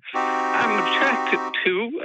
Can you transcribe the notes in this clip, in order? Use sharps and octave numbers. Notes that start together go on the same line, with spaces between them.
C4 D#4 F#4 G4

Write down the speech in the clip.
I'm attracted to.